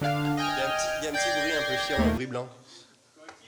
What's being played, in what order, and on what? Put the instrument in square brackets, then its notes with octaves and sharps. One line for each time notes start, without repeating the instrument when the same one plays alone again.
[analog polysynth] D3 D4 F5
D#5 G5 G#5 F6
D5 G5 G6 G#6 A#6 C7
D#2 A3 A#3